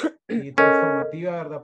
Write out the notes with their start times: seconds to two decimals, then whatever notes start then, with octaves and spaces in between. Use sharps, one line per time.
0.58 C#4 A4 A#4 D#5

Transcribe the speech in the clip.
y transformativa, ¿verdad?